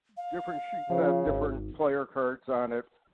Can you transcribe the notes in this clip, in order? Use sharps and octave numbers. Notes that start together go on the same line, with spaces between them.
F5
C#3 F3
G#1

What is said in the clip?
different sheets have different player cards on it.